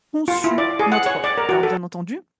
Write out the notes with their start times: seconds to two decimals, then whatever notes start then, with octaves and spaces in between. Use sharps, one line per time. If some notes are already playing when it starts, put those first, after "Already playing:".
0.28 F4
0.44 E4
0.58 D5
0.79 G#4
0.92 F#5
1.06 C#5
1.24 D5
1.38 A#4
1.49 F#4
1.63 A4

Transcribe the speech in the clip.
conçu notre offre. Alors bien entendu,